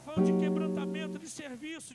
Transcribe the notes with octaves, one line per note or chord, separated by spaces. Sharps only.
F#3 A#3 D#4 G4